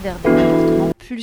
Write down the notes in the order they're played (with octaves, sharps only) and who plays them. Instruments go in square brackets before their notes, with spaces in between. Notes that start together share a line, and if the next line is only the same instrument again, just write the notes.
[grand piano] E3 [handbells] B3 D4 F#4 A4